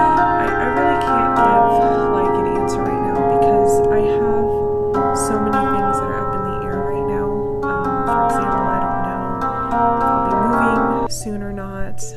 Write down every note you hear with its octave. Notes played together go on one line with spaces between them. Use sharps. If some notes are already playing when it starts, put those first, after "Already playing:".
Already playing: C#3 F3 G#3 C4 D#4
F4
G4
F4
C4
C#3 F3 G#3 A#3
C4
G4
G4
G#4
C#3 F3 G#3
C#3 G3 C4
C4
C#3 G3
C#4
C4
A#3
C4
C3 G3
C4
A#3
C4
C3 D#3 G3 D#4
C#4
C4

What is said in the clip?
I, I really can't give like an answer right now because I have so many things that are up in the air right now. Um, for example, I don't know if I'll be moving soon or not.